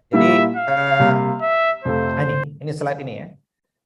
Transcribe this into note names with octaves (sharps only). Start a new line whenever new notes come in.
A#2 G3 A#3 E4 E5
F5
C3 G3 A#3
E5
F2 C3 F3 A3 C5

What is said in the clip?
Jadi uh, ini, ini slide ini ya.